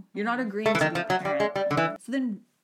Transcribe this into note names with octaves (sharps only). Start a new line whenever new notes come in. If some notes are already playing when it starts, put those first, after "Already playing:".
A3
E3
D#3
F3
F#3
G3
G#3
G3
D3
E3